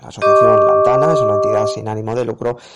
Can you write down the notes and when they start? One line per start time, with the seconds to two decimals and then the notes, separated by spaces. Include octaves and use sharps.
0.22 G4 D#5 C#6 D6